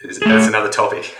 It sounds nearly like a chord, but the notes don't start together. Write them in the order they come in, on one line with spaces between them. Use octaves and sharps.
G#4 A3 C#5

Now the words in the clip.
that's another topic.